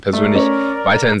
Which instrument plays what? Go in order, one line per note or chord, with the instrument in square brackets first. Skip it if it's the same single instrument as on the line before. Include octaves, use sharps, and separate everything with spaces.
[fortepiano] A3 [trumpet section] A#4 D5
[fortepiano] C#4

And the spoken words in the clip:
persönlich weiterhin